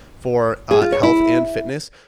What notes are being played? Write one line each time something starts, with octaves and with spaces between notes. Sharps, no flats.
G#4
F4
C#5
E4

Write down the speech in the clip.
for uh, health and fitness.